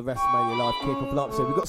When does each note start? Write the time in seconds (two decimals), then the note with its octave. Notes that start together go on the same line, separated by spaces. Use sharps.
0.16 G5 C#6
0.51 B5 D6
0.84 C#4 C#5
1.28 A3 C#6